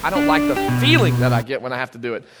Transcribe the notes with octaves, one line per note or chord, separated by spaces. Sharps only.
D4
G4
B2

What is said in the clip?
I don't like the feeling that I get when I have to do it.